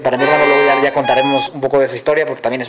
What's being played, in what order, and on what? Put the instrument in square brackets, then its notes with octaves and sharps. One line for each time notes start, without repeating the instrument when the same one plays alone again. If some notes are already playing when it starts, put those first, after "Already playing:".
[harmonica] G4 C5 A#5
G#5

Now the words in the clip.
Para mi hermano, luego ya, ya contaremos un poco de esa historia porque también es